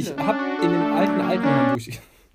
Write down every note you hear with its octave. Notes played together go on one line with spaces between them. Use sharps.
C#4 D4
F#4
D4 A4
A3
F#3
A#3
C#4 D4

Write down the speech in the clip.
ich habe in dem alten Altenheim, wo ich